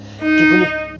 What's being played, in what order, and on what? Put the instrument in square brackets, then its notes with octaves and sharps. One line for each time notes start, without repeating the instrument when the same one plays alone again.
[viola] D#4